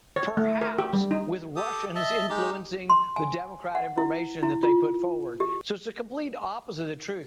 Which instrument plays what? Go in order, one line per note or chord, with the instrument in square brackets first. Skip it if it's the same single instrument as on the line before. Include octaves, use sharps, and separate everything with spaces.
[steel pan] C#5
A3
A#4
G4
G3
D#4
[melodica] G4 A4 D#6
D#5 E5 A5
G#3 D#4 G4
[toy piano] C6
G#5
F#5
E4
E4
F4
G4